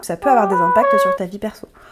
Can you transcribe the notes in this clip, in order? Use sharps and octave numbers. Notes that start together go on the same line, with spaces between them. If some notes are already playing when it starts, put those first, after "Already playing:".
G4
B4
C#5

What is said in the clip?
Ça peut avoir des impacts sur ta vie perso.